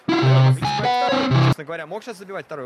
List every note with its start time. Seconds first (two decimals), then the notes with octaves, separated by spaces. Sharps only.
0.09 E4 F4
0.22 C3
0.62 C#2 G#5
0.84 B4 F#5
1.09 C4 C#5
1.31 C3 E3